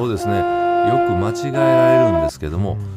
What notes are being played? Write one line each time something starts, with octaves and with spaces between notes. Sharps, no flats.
F4
E4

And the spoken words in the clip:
そうですね。よく間違えられるんですけども、